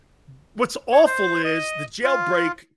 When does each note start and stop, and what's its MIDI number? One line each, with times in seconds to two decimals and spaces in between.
0.92 1.03 73
1.06 1.42 72
1.45 1.85 75
2.04 2.52 65